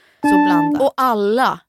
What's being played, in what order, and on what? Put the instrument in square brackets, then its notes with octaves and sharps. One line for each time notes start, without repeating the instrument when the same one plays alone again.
[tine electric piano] D4 [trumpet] A5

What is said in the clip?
Så blandat. och alla